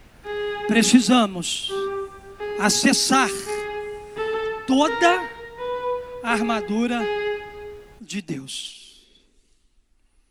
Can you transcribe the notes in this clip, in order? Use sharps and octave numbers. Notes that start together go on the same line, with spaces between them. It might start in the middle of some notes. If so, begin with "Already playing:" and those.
G#4
G4
G#4
G4
G#4
A4
A#4
B4
G#4
G#4